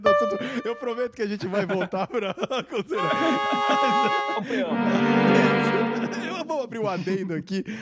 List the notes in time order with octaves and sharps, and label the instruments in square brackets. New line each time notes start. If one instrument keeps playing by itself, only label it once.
[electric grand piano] D5
[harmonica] G#4 C#5
[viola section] D3 G3 A#3 B3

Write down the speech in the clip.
do assunto. Eu prometo que a gente vai voltar pra cultura. Mas... É um preâmbulo. preâmbulo. Eu vou abrir um adendo aqui,